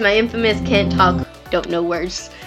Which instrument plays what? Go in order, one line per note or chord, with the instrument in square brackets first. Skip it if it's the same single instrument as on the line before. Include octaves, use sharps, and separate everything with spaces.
[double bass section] E2 C3 F3 C4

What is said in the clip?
My infamous can't talk, don't know words.